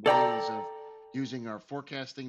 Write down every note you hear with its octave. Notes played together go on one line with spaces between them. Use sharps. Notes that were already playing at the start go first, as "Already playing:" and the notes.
A4 D5 G5 A#5